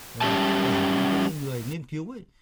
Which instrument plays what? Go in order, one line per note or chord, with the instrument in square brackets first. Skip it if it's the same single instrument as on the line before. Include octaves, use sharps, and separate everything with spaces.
[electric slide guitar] G3 C#4 G4 E5 A5